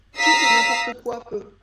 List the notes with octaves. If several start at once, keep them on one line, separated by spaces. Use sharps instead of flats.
F5 A#5 D#6 E6 B6 C7